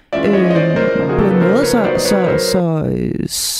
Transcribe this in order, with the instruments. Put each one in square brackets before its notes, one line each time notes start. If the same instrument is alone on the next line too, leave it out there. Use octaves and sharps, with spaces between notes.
[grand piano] E3 G#3 C#4 F4 [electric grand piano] D5 E5
[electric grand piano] C#5 D#5
D#5
C5 D5
A#4 C5
[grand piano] C#3 F3 A#3 D#4
[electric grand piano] F#4 G#4
G4 A4
A4 B4
A#4 C5
B4 C#5
[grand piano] F#3 B3 D#4 [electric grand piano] C5 D5
[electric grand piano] B4 C#5
A#4 C5